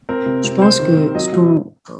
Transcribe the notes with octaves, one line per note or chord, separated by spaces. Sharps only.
C4 A#4
C3
C3
C3 C5
D#3
C4
F#3 D#5
F#3